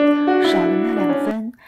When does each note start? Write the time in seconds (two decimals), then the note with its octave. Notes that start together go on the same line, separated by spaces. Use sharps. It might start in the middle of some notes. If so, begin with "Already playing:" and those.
Already playing: D4
0.27 F#4
0.44 E4
0.96 D4
1.09 C#4